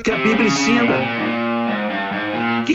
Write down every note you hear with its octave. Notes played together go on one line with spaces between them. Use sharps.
C3
C#3
C#3
A#2
C3
A#2
G#2
A#2
G#2
G2
G#2
A#2